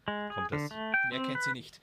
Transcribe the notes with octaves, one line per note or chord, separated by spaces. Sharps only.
G#3
G#4
D3
A3
G5
C4
B4